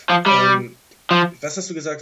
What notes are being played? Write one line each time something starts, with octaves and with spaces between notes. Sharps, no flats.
F3
G3
F3